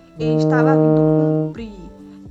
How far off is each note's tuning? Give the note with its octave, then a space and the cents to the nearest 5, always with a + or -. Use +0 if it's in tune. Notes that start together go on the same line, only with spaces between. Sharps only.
D#3 -5